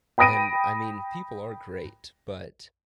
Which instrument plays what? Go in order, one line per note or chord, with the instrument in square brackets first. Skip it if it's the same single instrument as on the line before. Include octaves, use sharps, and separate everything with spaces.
[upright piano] G5 B5 D#6 A#6 D7 D#7